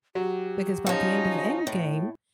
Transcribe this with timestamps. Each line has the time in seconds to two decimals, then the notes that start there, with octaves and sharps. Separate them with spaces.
0.15 F#3 G4
0.86 F3 C#4 D#4
1.67 A2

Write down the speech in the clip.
Because by the end of Endgame,